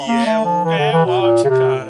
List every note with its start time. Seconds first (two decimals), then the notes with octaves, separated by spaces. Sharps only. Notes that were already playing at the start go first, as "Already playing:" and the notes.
0.07 A#3
0.26 A3
0.45 F3
0.64 E3
0.79 D3
0.93 E3
1.06 B2
1.21 A#2
1.44 C#3
1.50 C3